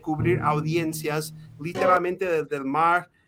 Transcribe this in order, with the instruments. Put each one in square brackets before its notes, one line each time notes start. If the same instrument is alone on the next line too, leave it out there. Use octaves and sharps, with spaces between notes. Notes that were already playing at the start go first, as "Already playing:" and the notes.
[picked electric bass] A#2 D#3
[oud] C4 C#4 F#4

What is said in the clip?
cubrir audiencias literalmente desde el mar